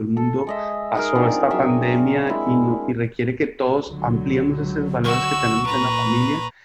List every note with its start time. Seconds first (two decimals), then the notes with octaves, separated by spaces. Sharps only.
0.17 A4
0.47 G#3 D#5 E5
0.95 D#4 G#4 A#4
1.15 F3 C4 D4 D#4
1.51 F#3 G#4 E5
2.27 G#3 E4
3.86 C#2 D3 F#3
5.05 F#4 C#6 E6
5.66 A#2 B4 A#5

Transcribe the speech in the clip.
El mundo pasó esta pandemia y, requiere que todos ampliemos esos valores que tenemos en la familia